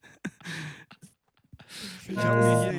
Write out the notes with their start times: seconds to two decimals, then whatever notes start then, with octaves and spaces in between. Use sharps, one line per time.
2.17 A#2 G#3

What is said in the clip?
Ich habe mir hier